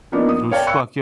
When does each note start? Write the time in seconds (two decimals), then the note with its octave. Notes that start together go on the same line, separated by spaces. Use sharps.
0.12 F3 A#3 B3 D4 D#4
0.29 D#6
0.52 C#5 D5 F5 G5 A5
0.67 B5 C#6 E6 F#6 C#7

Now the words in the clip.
그럴 수밖에